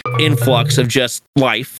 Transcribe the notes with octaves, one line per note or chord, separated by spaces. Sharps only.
B2
A#2
D3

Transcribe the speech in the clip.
influx of just life.